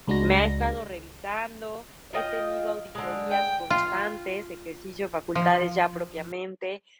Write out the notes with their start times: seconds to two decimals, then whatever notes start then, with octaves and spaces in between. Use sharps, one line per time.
0.07 C#2 G#3 D4 F#4 A#6
2.13 F4 D#5 G5
2.95 D3 G#3
3.29 G5
3.70 F4
5.35 F3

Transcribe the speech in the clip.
Me ha estado revisando, he tenido auditorías constantes, ejercicio de facultades ya propiamente,